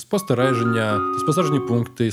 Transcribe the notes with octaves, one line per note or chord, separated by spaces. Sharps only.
C#6
C#4 F#4 D#6
F6
C#4 F#4 D#6
D#6
C#4 F#4 C#6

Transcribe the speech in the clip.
спостереження, спостережні пункти,